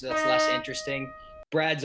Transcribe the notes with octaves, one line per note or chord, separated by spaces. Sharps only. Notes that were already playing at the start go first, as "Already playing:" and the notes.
D#4 D#5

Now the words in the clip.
that's less interesting. Brad's